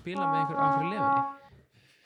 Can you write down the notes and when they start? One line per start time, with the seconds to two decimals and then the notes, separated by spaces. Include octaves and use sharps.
0.15 C#4
0.54 C#4
0.92 C#4